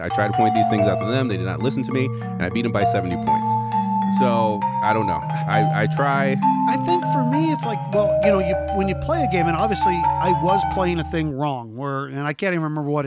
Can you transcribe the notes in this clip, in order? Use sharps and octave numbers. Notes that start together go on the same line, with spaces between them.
A#2 G5
F#5
A3
F5
A#2
E5
A#2
A#2
A3
A#2
F#3
A#2
A#2 F5
A3
A5
A#2
G3 A5
G3
A5
C3
C3 A#5
A5
C3
D#3
G#5
D#3 G5
D#3
G#5
G3
C4 A5
C3
A5
D#3
E3 A#5
C#3 G#5
D#2 D#5
D#2 D5
D#2
G5
C#3
C#3 F#5
G5
D#2
G5
D#2
A5
C#3 A#5
A5
E3
G5
D#2
G#5